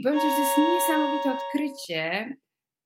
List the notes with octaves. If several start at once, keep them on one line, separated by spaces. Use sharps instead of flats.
C#5 A#5